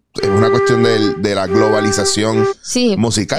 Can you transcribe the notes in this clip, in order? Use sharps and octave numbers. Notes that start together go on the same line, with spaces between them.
G4
G4
G4